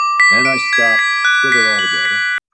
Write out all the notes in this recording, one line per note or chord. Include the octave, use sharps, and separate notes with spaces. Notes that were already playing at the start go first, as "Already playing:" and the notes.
Already playing: D6
B6
D7
G#6
B6
F#6
B6
F#7
B6